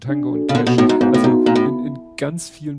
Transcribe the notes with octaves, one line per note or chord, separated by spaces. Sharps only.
D4
F#4 A4
C#3
D3 B3
B2
A2 D#4 F#4
G#2
G#2 B3
A2
G#2 D#4 F#4
A#2 B3
A2